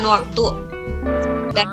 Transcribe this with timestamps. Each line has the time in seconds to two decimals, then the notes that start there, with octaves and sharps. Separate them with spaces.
0.14 E3
0.52 B4
1.03 E3 A#3 C4 A4 D5